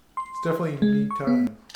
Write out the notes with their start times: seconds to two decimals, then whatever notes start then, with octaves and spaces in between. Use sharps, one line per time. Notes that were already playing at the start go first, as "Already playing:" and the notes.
0.17 C6
0.82 G#3
1.11 C#6
1.27 B3